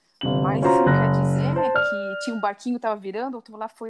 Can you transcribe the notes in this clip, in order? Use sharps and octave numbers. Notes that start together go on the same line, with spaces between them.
G1 C3 F#7
C#4 F4 F#4 C5 A#5 C6
F#1 F#6 A#6
C5 A5
D5 F6